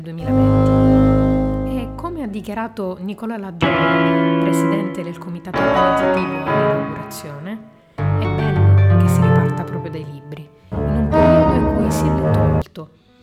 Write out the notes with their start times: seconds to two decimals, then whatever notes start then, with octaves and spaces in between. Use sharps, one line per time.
0.22 G#1 C4
3.62 E3 C#4 E4 F4
5.54 B1 A2 C#4 D4 A4
5.74 C#5 D#5 F#5 B5 D#6
5.99 F#3 C#4
6.17 D#7
6.47 A2 C#3 G#3
7.98 G1
8.24 F#4
8.39 G4
8.56 G2
8.77 D5
8.90 F3
9.06 C3
9.22 A4
10.71 D2
11.11 E2 D#4
11.45 C#2
11.79 D#2
12.21 D#2 G#2